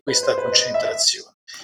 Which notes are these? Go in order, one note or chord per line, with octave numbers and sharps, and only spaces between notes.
B4
C5
B4
D#5
E5